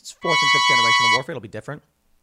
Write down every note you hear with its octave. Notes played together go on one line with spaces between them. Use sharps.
B5 C#6